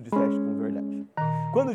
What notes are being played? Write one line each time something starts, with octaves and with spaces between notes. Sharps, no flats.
G#3 C#4 B5
A#2 D#3 A#5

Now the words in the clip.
disseste com verdade. Quando